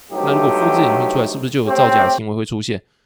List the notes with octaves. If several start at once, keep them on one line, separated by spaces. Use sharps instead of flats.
G2 C3 F#3 A3 D#4 G4
A3 C4 C#4 G4